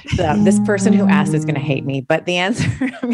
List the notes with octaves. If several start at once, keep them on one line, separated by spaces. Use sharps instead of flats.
A#2 G#3
G3
A#2 D#3